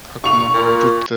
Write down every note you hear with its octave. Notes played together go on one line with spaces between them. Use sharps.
C#6 F7
A#2